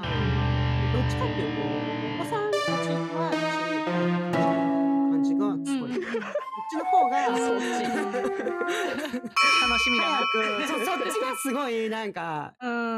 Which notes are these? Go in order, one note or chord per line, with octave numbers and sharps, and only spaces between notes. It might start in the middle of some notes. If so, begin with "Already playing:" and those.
D#2 G#2 B2 D3 G3
A#2 D#4 A4
D5
E3
D#4
F3
E3 C#4 E5
C6
A5
F#5
A#4
F#5
G4
G4
F4
C#6 E6 D7 D#7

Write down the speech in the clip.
あの、どっちかっていうと、お子さんたちとは一緒に早く暮らしたいなみたいな感じがすごい。うんこっちの方が、 そっ楽しみだな早。く、そ、そっちがすごい、なんか、うん。